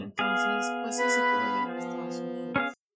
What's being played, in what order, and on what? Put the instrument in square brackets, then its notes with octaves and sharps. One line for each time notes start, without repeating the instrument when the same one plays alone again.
[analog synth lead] B3 [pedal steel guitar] G#4 F5
[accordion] B4 B5
F3
[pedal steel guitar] C#4 G#4 F5